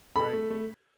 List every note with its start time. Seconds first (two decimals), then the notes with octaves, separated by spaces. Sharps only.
0.16 A4 B5
0.33 A3
0.50 A3